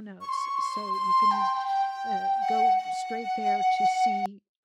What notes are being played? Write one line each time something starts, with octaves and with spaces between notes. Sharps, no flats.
C#6
C6
C#6
C6
C6
G5
G5
F#5
F#5